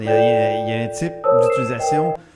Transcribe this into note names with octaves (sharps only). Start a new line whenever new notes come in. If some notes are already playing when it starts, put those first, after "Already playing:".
F4 A4 D5 G5 G6 E7
A#4 C5 C#5 A5 D#6 E6
C7 E7
A#4 B4 D#5 G5